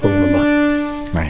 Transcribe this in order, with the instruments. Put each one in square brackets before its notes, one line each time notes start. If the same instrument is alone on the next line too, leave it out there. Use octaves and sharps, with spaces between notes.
[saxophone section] D4